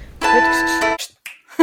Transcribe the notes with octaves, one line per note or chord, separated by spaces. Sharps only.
E4 B4 F#5 A5
A3 E4